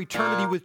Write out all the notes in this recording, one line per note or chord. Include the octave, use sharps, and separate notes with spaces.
A#2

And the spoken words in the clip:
eternity with